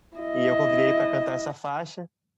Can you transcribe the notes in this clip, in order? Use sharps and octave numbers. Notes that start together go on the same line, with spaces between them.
E4 D#5